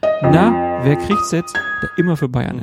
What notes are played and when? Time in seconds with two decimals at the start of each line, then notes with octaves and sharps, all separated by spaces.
0.03 D#5
0.23 F2
1.11 D#6
1.55 G#6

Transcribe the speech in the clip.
na, wer kriegt's jetzt, hat er immer für Bayern Mhm.